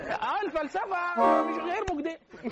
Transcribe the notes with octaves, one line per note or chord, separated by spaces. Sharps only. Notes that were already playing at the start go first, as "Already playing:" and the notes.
A#3 D#4 G4 C#5